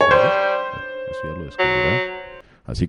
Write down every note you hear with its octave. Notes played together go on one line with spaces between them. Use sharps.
C#5
G3 C5
F#3